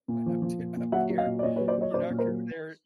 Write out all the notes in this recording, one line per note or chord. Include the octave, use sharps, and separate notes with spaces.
A#2
F3
F3
A#2
A#2
F#3 E5 F#5
F#3
D#5 F5
A#2
D5
A#2 C#5 D#5
B4 C#5
F#3
C5 D5
F#3 C#5 D#5
A#2 C5 D5
A#2
A#4 C5
F#3